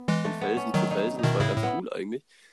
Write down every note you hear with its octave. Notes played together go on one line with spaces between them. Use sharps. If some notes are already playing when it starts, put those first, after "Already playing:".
Already playing: B3
E3 G#3
A3
B3
C#4
D#3 F#3 D#4
D#4
B2 D#3 D#4 E4
A2 C#3 E4
A2
B3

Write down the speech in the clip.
von Felsen zu Felsen. Das war ganz cool eigentlich.